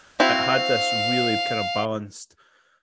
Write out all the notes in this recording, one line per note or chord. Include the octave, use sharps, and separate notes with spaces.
C4 E4 F#4 F5